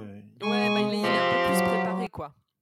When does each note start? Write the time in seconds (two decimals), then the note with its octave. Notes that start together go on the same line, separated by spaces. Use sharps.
0.42 G#3 G#5 C#6
1.03 F3 C4 G4 C6
1.48 F#3 G4